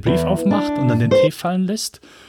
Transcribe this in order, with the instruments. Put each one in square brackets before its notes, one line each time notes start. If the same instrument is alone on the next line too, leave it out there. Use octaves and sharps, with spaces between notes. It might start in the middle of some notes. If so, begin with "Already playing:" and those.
[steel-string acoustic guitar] E2
D4
C5